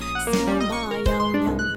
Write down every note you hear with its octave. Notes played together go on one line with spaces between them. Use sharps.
D#6
F#5
A#3
G3
D#5
C#6
A#4
C5
C6
D4
C2
F#6